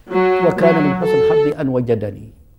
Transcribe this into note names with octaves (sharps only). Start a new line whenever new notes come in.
F#3
F#3
A4